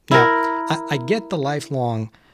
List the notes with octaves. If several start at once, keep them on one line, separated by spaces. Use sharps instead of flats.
E4 A#4